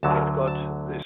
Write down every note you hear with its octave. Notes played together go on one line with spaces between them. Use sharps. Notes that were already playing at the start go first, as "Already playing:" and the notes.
D2 D3 F#3 A5
A5